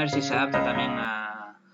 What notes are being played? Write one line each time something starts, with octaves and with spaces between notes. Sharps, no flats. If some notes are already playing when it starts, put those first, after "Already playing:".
Already playing: F5
C#3
C#3
C#2 D#5
C#2